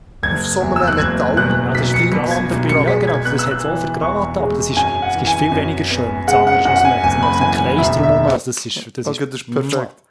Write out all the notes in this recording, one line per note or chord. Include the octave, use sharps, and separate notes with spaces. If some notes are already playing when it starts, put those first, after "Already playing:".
F#1 G#6
E2
E6
F#6
F#1 G#6
B2 F#6
B1 B6
C#7
B2
G#6
B1
C#7
G#3 B6
G#6
B3 F#6
E6
F#6
E3
E2 C#6
G#3
F#2 G#5
F#5
E3
G#5
F#2
B3
G#3 F#5
F#5
F#2 F#5
F#5
G#5
F#1 G#5
B5
E3 G#5
E1 E5
E5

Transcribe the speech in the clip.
auf so einem Metall. Ja, das ist für Krawatte. für Ja, genau. Das hat es auch für Krawatte, aber das ist, das ist viel weniger schön. Und das andere ist noch so, eine, hat so einen Kreis drumherum. Also das ist, das Okay, das ist perfekt.